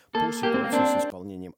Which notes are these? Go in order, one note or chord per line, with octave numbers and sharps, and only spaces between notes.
A#3 A4
A#3 G4
C4
A#3
C4 D4